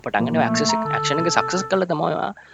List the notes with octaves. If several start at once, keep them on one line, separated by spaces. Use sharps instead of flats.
A#2 F3 A#3
A3
A#5
D3 A4
C3